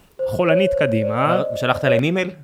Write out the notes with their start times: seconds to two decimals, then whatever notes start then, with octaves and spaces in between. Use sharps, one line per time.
0.19 C5
0.41 C5
0.47 C#5
0.74 C5
1.01 C5 D5
1.18 D#5
1.29 C5 D5
1.56 C5
1.84 C#5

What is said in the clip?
חולנית קדימה. שלחת להם אימייל?